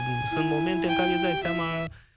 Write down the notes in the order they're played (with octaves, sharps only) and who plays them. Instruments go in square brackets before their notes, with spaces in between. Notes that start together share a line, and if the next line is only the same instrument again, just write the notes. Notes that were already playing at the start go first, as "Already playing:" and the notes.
Already playing: [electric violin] G#5
[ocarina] E4
[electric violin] G5
[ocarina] G4
[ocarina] E4 [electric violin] E5